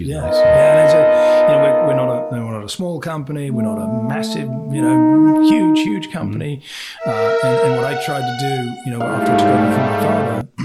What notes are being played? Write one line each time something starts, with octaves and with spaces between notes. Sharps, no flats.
B3 D#4 F4 A4 A#4 D#5
A3
D#4
A#4 E5
F#5
G#2 G3 A3 F5